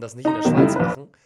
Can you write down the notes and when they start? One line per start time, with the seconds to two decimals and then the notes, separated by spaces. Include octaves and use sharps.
0.25 D#4 A#5
0.45 B1 B2 D#3
0.56 F#2 C#3 G3 A3 D#4 E4
0.76 A#1 B4